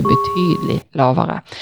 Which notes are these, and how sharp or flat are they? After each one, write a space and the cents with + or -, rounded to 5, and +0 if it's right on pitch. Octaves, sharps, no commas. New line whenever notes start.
G4 +45 C#6 +0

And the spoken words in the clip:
jo betydelig lavere.